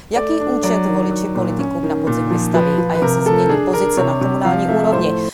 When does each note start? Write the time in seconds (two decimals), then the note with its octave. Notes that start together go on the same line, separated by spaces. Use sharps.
0.16 A3 D5
0.40 D4
0.63 F#3 D5
0.88 D#3
1.11 F#3
1.35 A#2
1.59 C#4
1.83 D#3
2.07 A#2
2.31 F3
2.54 F3 B4
2.78 F3
2.95 B4
3.02 C3 A#4
3.25 A3 A4
3.49 D4 G#4
3.73 D4 A#4
3.97 C3 C#5
4.21 C3
4.45 F3 F5
4.68 A3 E5
4.93 A2 C5